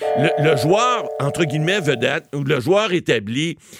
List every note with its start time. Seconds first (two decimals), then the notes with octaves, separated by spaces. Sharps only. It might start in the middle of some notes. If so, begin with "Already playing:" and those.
0.01 A4 D5 D#5 F5 F#5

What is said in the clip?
Le, joueur, entre guillemets, vedette, ou le joueur établi,